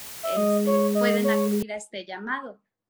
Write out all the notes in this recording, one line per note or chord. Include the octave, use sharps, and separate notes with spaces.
E5
G#3 D#5
C#5
D#5
C#5